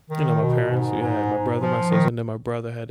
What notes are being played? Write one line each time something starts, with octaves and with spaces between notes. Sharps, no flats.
D#3
B2
G#2
G#2
F3
D#3